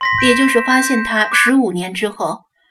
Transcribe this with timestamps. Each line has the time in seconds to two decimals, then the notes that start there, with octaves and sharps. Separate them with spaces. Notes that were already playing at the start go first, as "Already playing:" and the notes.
0.01 C6 A#6 B6
0.18 G6 D7 E7
0.71 G6
1.32 D6 F#6 G#6 A6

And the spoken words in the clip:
也就是发现它十五年之后，